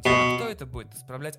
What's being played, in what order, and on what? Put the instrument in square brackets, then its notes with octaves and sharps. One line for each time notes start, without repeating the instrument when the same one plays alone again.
[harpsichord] B2